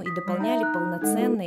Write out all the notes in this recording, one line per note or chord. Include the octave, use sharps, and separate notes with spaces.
D#6 B6
G3
D#4 E5 A#5
F#6
G#3 D#4 A4 F#5
D#4 F4 A4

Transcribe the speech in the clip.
и дополняли полноценно,